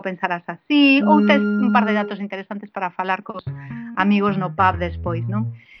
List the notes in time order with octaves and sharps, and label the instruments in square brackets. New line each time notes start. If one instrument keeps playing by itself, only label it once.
[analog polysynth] G#3 F6
[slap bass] C#3
A#3
D4
D#3
G2
E2
A#2